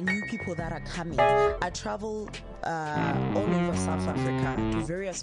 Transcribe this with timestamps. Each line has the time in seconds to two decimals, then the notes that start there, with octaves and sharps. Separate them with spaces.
0.08 A#6 C#7
1.18 G#4 D5 E5
2.95 A1
3.13 C2
3.30 G#2
3.47 F3
3.73 F#2
4.15 C3
4.57 A2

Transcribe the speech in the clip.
new people that are coming. I travel uh, all over South Africa to various